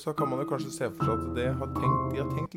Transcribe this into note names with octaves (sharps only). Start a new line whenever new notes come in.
E3 D#6
E3
E2 E6
C3
C#6
C3 C6
C3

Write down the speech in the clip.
Så kan man jo kanskje se for seg at det har tenkt, de har tenkt